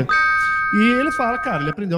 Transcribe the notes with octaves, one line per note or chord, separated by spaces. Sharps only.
D#6 G6 C#7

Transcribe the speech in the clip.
hora. E ele fala, cara, ele aprendeu